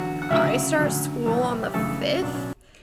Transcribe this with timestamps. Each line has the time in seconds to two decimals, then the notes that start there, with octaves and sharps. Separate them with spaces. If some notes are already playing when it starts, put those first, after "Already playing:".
Already playing: E2 D3 F#3 F#4 F#5
0.22 F#5
0.30 D2 C#3 F#3 E4 E5
0.78 D2 D3 F#3
1.26 B1 A2 E3
1.62 G4
1.74 F#2 C#3 E3 A3 A4
2.22 B1 B2 F#3 D4
2.35 C#4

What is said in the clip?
I start school on the fifth,